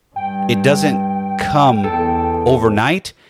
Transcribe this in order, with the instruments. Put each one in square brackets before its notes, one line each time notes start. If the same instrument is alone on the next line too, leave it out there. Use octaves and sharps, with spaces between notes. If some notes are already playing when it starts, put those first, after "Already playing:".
[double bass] G2 [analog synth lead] G5
[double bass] E2 [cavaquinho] A4